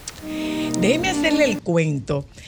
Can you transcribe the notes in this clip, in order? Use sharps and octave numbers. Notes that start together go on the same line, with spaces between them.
C3 G3 A#3 D#4
D4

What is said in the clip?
Déjeme hacerle el cuento